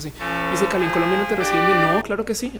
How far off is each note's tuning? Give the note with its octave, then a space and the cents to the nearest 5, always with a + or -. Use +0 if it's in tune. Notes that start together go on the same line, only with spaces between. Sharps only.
F3 -40 C#4 +0 A4 +20
F3 +0 G#4 -25
D4 +35 G4 +0 D5 +25